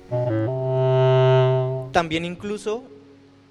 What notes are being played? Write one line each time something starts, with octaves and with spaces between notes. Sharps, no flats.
B2
B2
A2
C3